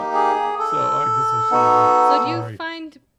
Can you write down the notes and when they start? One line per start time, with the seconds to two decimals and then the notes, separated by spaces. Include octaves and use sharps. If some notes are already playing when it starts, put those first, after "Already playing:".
Already playing: A#3 D#4 G4
0.14 G#4
0.59 A4
1.51 B3 D#4 F#4